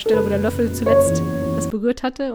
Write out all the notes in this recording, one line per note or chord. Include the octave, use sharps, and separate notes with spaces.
A4
F#1 B4
F#1
F#1
B2
F#1 C#5
E2
F#1
E2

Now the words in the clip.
Stelle, wo der Löffel zuletzt das berührt hatte.